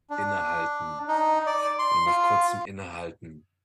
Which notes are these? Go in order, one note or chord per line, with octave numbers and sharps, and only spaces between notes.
D4
D#4
D5
C6
F4